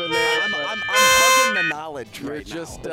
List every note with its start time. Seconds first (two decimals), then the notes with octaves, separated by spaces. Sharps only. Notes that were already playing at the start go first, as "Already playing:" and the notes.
Already playing: D#6 G6 D7 G7
0.11 A#4
0.31 A6 D7 F#7
0.93 C5 D#6 F#6 C7 G7
1.55 G6 A#6 D#7